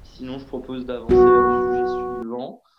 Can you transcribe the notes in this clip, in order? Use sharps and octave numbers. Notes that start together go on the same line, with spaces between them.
B3 F#4